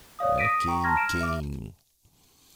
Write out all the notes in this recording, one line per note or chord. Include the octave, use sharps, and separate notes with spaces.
C#5 D5 F5 D#6
D#6 A#6 B6 D7 D#7
G5 A#5 C#6
A5 A#5 C6 F6 G#6 A#6
F6 A#6 D7 E7
E5 D6